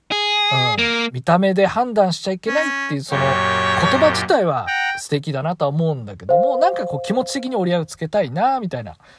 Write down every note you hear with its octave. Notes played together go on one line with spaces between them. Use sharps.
G#4
A#3
C#4
F#2 A#2 G4 C#5
F#5 G5 A#5
C5 F5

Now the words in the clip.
うん、見た目で判断しちゃいけないっていうその言葉自体は素敵だなとは思うんだけども、なんかこう気持ち的に折り合いをつけたいな、みたいな、今